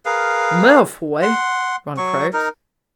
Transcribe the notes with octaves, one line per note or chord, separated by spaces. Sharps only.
G#4 A#4 B4 F5
F#5 C6
F#3 C#6
D#4 A#4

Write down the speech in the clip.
Malfoy, Ron croaks.